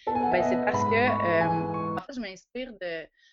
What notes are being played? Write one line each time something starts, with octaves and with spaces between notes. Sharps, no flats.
B3 A4
G#5
F#5
E5
B3 D#5
G#2 B5
A3 C#6
E3 G#5
C#6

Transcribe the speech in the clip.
Ben, c'est parce que, en fait, je m'inspire de,